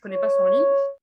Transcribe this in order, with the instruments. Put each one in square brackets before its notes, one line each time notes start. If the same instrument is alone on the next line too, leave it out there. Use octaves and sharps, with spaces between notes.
[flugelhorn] C#5